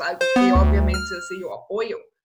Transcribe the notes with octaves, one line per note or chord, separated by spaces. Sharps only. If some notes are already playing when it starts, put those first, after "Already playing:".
C5
B3
D2
F6